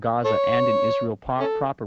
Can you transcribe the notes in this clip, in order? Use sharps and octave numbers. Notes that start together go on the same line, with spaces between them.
A4 C#5
C#4 A4